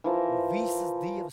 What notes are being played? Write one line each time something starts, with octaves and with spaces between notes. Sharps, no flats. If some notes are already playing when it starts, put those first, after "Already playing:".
E3 F3 A#4 A#5